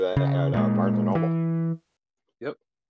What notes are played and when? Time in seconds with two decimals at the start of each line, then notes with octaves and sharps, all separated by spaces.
0.17 C#3
0.54 A#2 G#3
1.15 E3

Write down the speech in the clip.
that at uh, Barnes and Noble. Yep.